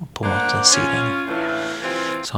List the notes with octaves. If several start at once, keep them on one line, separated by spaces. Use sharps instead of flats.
A#3 D4 C5 F#5
C#4 F4
A2 E3 A3 D4 F5
E3 C4 F4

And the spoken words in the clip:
på en måte si det nå. Så